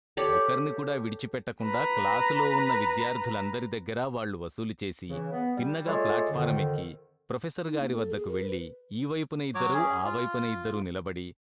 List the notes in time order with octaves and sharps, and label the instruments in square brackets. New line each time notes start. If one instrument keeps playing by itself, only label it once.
[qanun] G4 A4 C#5 D5
[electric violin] B4 A#5
[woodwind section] C#3 E3
B3
G3
G#3 A3 F4 A4 C#5 D5
F2 D3 D#3
[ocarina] D#4
A#3
A4
G#4
A#4
B4
[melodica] F#3 F#4 C#5 D6
C#4 G#4
F4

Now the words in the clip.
ఒకర్ని కూడా విడిచిపెట్టకుండా క్లాసులో ఉన్న విద్యార్థులందరి దగ్గర వాళ్ళు వసూలు చేసి తిన్నగా ప్లాట్ఫారం ఎక్కి ప్రొఫెసర్ గారి వద్దకు వెళ్ళి ఈ వైపున ఇద్దరూ ఆ వైపున ఇద్దరూ నిలబడి